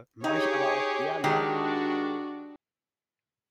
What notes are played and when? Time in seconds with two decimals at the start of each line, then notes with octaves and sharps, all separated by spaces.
0.24 D#4 G4 G#4 C#5
1.24 D#3 G#3 D4 F#4 G4